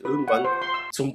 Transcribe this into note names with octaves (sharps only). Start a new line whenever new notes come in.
B4
F#5
C5
C6
E6